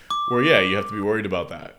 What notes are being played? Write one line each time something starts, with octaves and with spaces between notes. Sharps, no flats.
D6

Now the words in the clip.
Where yeah, you have to be worried about that.